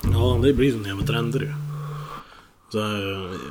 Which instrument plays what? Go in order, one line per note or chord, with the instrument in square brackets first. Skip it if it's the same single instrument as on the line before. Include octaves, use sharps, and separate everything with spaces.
[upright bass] F#1 C3
D4
D3